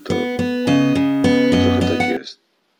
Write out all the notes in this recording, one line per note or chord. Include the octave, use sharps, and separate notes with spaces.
B3
B3
C#3 D#5
C#3
B3
F#2 D#5
B3 D#5
F#5